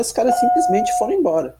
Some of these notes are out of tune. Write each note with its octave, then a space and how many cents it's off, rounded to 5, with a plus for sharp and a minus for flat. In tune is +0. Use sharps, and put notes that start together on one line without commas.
F#5 -40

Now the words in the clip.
os caras simplesmente foram embora.